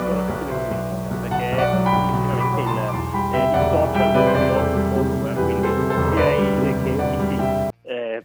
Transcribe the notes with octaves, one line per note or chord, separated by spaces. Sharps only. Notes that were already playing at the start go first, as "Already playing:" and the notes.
Already playing: B1 B2 B4 D5
F#3
B1
B2 C5 E5
B1
F#3
B1
B2 F#5 A5
B1
D5 F#5
F#3
G5 B5
B1
B2
B1
B5 D6
F#3
A5 C6
B1
D6
E2 A5 C6
G3 G5 B5
C3 E5 G5
E1 D5 F#5
E2
G3 E5 G5
C3 B4 D5
C5
E1 B4 D5
E2 A4 C5
G3
C3
E1
E2 G4 B4
G3
A4 C5
C3
A4 C5
E1
C5
D2 B4 D5
G3
C3
E1
D2 D5 F#5
G3
C3 E5 G5